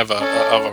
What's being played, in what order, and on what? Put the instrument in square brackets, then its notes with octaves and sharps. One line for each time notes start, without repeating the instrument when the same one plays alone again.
[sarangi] C#4 [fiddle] A4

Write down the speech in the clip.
of a of a